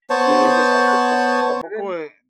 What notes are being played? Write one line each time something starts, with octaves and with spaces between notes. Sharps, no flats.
B3 C5 C#5 A5